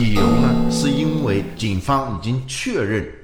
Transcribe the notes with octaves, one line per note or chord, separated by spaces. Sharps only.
A1 B2 A#3 D#6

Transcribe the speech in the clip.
理由呢？是因为警方已经确认